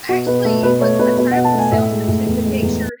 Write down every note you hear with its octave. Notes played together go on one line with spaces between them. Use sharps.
B2 F#4
B2 B4
A3 A4
B2 B4
A3 C#5
B2 B4
B2 B4
F#5
B2
A5
A3 G#5
A2 E5
G#3
A2
E2
G#3
E2